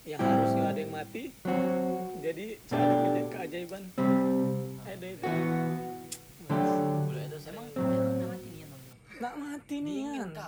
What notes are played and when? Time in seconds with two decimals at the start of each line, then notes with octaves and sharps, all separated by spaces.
0.19 A2 G3 C4 E4 G4
1.45 F#3 C4 F#4
2.71 B2 A3 D4 G4
3.98 C3 G3 C4
5.23 E3 B3 F#4
6.50 D3 F#3 A3 D4 G4
7.76 A2 F#3 C4